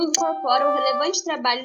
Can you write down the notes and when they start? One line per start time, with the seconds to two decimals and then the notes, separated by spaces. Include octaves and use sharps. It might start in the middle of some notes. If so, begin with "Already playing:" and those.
0.17 G5
0.50 D5